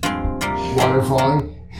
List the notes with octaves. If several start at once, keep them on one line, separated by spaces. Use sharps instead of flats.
G2 F3 G#3 C4 F4
C3 G3 A#3 F4
G#2 F3 G#3 C4 G4
D#3 A#3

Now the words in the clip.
Waterfalling.